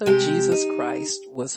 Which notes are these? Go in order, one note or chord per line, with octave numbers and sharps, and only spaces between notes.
C3 G#3 G4 G5
D#4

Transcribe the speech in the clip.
of Jesus Christ was